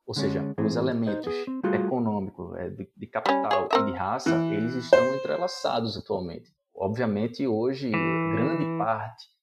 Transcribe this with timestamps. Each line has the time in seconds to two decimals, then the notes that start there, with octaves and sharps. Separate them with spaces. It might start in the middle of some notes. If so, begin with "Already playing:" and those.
0.16 D3 G#3 C#4 D4
0.58 A2 E3 C4 G#4
1.07 D#4 C5 D#5
1.24 B3 G#4
1.47 C4
1.63 G3 A3 F4 F#4 G#4
3.26 G3 C#4
3.51 G#4 C#5
3.71 C4 A#4 E5
4.26 E3
4.93 C5
7.94 E3